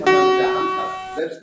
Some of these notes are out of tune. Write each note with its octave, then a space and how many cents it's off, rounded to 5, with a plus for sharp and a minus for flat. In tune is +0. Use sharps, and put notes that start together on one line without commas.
F#4 +25